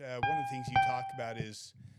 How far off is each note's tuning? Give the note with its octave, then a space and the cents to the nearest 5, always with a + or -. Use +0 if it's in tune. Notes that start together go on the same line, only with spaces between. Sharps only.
G5 +45
G5 -10